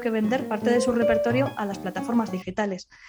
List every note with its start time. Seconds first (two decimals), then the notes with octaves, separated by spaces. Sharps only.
0.24 F#3
0.40 A#3
0.62 A3
0.75 C5
0.88 A#3
1.02 D5
1.30 B2
1.46 G#5
1.71 D#2
1.98 C#4
2.13 A#3
2.28 F#3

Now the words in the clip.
que vender parte de su repertorio a las plataformas digitales.